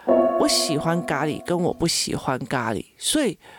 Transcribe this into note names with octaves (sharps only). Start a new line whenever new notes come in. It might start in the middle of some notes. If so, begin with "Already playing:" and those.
B3 C4 F4 C#5 E5